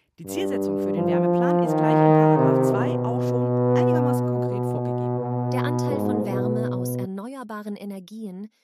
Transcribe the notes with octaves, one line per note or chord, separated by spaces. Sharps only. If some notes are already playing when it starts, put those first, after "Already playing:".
G2
F3
D#3
C3
B2
B2
B2
G#2
B2